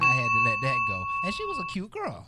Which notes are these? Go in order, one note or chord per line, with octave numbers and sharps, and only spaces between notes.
C#6 E7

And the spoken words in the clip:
I had to let that go. And she was a cute girl.